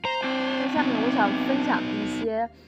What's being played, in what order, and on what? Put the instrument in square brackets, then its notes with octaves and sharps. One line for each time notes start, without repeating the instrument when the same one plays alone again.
[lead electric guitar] C5 [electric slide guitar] A#5
[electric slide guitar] C4 D4
[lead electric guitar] B3 D#4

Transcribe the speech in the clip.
那下面我想分享一些